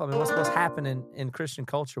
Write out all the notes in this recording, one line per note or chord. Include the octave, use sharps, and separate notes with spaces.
A#3
C4
D4
C4
F4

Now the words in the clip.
I mean, what's what's happening in Christian culture?